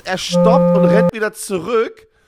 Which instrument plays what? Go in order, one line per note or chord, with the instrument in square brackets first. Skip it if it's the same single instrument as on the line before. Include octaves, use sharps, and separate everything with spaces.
[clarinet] F3